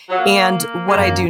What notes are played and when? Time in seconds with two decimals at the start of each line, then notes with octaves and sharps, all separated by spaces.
0.09 F#3
0.18 A#3
0.87 G#3
0.96 F#2 A#3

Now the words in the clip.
and what I do